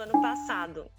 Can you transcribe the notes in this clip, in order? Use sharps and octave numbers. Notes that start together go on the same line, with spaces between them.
D4